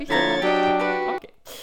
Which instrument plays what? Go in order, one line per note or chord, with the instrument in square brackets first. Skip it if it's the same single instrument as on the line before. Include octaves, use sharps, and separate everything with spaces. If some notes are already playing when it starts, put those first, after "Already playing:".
[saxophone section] D3 F3 C#5 [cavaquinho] E4 A#5 [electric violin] G#6 A6
[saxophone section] F#3 D4 [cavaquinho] G4 D#5 [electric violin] G5
[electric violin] F#4 [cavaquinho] G4 B4